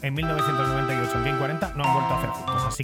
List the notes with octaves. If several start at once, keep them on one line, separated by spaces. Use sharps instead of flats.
E4 G4
D#6
C#7
E3 C4 F#5 A#5
C3 D6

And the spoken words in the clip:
en 1998 en Game 40 no han vuelto a hacer juntos. Así